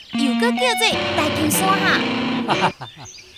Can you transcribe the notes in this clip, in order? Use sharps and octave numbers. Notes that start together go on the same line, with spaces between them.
A#3
F#5
F#2 A2 F#3 F4 D5
F3 G3 D4 D#4 B4 A5
A#3 C4 E4 A#4
F#3 E4 F#4 D5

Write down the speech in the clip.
又搁叫做大金山哈？哈哈哈哈！